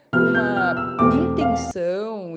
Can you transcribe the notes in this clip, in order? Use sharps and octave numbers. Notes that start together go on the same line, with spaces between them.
C3 F3 B3 F6
G6
F6
E6
E2 B2 A3 C4 D6
F5